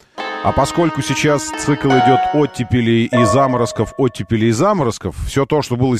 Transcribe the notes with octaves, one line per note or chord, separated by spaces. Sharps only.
C4 D#4 G#4 A4
A4
F#3 A#4 F#5
D#5 E5 C#6